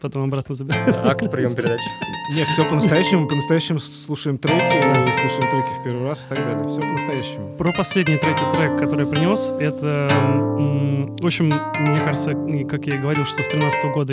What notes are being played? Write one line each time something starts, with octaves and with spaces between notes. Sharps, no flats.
A2 F3 C4 G5
A5
A#5
A#5
A5
A#5
A#5
A#5
A#5
D3 A3 C4 A#5
C6
A#5
C6
A#5
C3 F3 A#3 D5
C5
A#4
A4
A4
A#4
C5
A#4
D3 A3 C4
A#4
C5
D5
F5
D#5
D5
C5
G2 D#3 A#3 A#4
C4
D4
C4
A2 G3 C4 D4
D#4
F4
A4
G2 D3 F3 A3 G4
G4
A4
C5
D5
A#4
C5